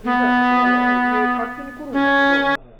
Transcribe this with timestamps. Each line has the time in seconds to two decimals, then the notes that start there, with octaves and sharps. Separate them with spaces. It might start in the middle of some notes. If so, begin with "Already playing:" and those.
0.05 B3
1.93 C#4